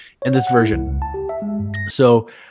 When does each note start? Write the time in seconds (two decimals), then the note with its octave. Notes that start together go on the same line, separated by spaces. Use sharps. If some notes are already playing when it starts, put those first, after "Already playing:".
0.22 C#5
0.35 F#5
0.47 F#5
0.59 E4
0.72 C2
0.87 C#2
1.02 A5
1.14 G4
1.29 E5
1.42 G#3
1.59 G2
1.74 A#6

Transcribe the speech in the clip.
in this version. So